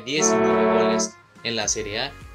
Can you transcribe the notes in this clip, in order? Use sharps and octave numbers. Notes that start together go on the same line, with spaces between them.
F#3 A3 E4